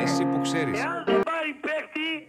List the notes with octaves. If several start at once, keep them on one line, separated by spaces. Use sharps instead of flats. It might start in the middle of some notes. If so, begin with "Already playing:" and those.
Already playing: C#3 F3 A#3 C#4
G3 A#3